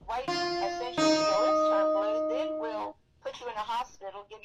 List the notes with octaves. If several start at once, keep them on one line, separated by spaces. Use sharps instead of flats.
F4
D#4